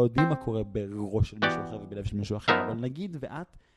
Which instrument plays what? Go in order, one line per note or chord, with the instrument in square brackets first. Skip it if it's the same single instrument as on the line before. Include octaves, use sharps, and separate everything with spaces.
[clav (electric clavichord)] C4
E3 B3 F#4 G4 D5
F3 B3 D#4 A#4 E5 F5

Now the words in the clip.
יודעים מה קורה בראש של מישהו אחר ובלב של מישהו אחר, אבל נגיד ואת,